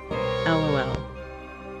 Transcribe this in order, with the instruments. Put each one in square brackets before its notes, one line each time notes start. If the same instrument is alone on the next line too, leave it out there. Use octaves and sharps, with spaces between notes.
[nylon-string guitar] B2 C5 D#5 [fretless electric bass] G3 [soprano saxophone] A#4 [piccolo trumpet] C#5